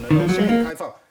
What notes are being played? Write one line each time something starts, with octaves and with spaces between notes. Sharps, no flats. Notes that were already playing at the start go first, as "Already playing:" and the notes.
D#3
F3
F#3
G#3
A#3